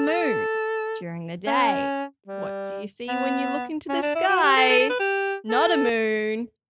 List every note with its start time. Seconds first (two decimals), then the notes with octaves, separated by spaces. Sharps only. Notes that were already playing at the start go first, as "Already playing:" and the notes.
Already playing: A4
1.47 C#4
2.27 G3
3.08 B3
3.89 C#4
4.02 D4
4.15 E4
4.29 F#4
4.43 G4
4.57 A4
4.69 A4
4.80 A4
4.90 B4
5.00 G4
5.50 A4